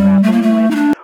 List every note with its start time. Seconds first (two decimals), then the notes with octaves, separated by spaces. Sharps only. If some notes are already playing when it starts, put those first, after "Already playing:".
Already playing: G3
0.23 A3
0.32 A#3
0.42 A3
0.71 D#4
0.75 D4